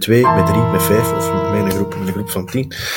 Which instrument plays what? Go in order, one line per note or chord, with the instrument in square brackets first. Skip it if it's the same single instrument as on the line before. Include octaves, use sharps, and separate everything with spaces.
[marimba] F#2 A#2 E3 [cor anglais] E4 [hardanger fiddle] A#4 [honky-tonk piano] A5 C6